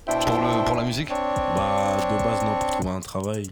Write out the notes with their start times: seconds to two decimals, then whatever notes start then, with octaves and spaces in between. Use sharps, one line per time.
0.07 B2 D4 E4 C5 E5 G5
1.10 C4 D4 C#5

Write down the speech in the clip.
Pour, le, pour la musique? Bah de base non pour trouver un travail.